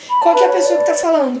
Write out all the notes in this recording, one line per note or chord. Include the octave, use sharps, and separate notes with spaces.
B5
A5
B4
C#5
D5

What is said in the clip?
Qual que é a pessoa que está falando?